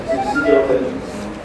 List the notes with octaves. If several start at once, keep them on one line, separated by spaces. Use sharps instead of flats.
E5
G5
G#5
F6
E5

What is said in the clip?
就是世界卫生组织，